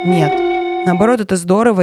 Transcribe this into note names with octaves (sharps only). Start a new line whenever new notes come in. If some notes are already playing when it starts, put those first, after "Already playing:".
Already playing: F4 F#5
G4
F#4
F4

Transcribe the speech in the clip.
Нет. Наоборот, это здорово.